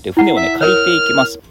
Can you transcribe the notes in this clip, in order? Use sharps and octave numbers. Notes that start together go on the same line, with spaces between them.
E4 F#5
E5
A#4 C#5 F6